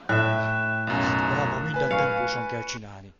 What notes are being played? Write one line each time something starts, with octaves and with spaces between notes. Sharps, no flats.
A2 E5 G5 F#6 E7
B1 F#2
B4 G#5
F5 C#6 C#7